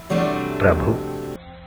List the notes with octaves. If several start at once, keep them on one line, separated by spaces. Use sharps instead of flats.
C3 F#3 G3 A3 D4